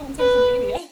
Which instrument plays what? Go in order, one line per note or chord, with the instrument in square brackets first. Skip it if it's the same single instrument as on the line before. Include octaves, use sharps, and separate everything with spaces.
[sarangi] B4